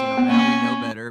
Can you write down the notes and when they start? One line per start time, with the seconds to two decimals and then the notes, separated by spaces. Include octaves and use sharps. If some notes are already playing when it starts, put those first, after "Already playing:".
Already playing: C4
0.17 B3
0.29 A#3 C#4